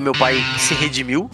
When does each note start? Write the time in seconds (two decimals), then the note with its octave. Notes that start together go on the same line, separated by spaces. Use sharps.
0.15 D3
0.37 C3
0.58 C3